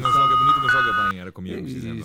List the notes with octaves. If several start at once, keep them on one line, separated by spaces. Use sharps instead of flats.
D#6
D#6
F#6